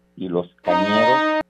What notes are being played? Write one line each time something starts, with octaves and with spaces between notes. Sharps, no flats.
D#4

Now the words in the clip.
y los cañeros,